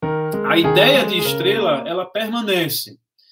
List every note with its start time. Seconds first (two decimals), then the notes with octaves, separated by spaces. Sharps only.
0.02 D#3 A#4
0.33 G#3
0.64 D#3 G#4
0.94 G#3
1.19 G#4
1.25 C#3 A#4
1.56 A#3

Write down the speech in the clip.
a ideia de estrela, ela permanece,